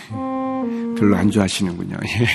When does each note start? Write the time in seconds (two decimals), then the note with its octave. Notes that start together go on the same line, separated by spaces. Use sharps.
0.12 C4
0.62 A#3